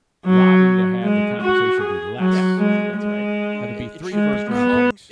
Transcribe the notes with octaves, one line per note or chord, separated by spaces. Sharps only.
F#3
G#3
F#4
G#4
F#3
G#3
G#3
G#3
B3